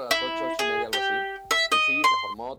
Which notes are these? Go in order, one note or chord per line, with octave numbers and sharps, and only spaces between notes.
E4
G#4
G4
E5
D#5
C6